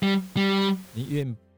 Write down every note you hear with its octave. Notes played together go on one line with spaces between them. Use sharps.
G3
G3